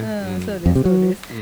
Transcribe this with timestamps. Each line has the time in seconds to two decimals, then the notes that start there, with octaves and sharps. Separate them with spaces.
0.66 F2
0.75 C3
0.85 F#3